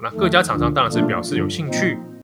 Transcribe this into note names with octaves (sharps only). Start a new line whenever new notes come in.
F2 D#3 A3
D2 D3 F3
A#2 F3 A3 D4 F4
G2 D3 F3
A#2 F3 C4 D#4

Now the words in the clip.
那各家厂商当然是表示有兴趣，